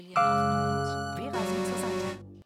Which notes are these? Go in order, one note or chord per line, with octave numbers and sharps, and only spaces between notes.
F#2 C#3 G#3 F5 D6 E6 F#6
G1 F#3 G3 F#4